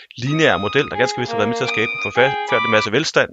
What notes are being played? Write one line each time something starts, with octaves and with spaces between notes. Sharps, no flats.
D#6
G#4
A#3
D#6 D7
G#4 G5
B5 D6